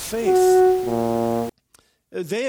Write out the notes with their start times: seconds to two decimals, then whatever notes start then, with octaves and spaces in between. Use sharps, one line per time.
0.25 F#4
0.85 A#2